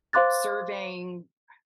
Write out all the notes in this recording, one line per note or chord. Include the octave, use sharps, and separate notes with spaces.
C5 F5 C6 D6 F#6 A6